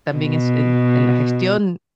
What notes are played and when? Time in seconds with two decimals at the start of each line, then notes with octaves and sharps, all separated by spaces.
0.14 B2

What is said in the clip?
También en, la gestión,